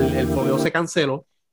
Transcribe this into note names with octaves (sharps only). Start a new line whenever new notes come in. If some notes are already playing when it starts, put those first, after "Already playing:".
Already playing: E2 D3 A#3 E4 G4
D3 A#3 E4 G4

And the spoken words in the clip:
El, el fogueo se canceló.